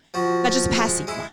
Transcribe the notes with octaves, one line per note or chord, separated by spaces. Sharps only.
F3 F#4
F3
G#3
G#3 E4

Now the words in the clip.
那就是 passive 嘛。